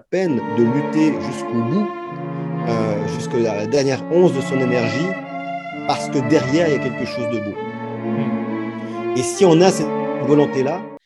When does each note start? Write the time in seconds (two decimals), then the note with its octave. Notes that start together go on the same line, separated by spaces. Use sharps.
0.23 D3 A3 C#4 A#4
1.15 F4
2.06 C#3 E3 A#3
2.52 F4
2.98 A4
3.90 D3 F3 C#4
4.35 E5
5.27 F5
5.72 G2 D3 A3 D4
6.18 E5
6.64 E5
7.10 D5
7.56 A#2 A3 C#4 A4
8.02 F4
8.48 E4
8.93 F4
9.39 D3 A3 C#4 G4
9.84 A4
10.30 A#4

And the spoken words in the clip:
peine de lutter jusqu'au bout, euh, jusqu'à la dernière once de son énergie, parce que derrière, il y a quelque chose de beau. Mmh. Et si on a cette volonté-là,